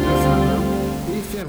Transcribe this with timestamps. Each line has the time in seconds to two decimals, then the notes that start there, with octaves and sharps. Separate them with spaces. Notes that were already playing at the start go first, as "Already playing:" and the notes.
Already playing: D2 D3 G3 C4 F4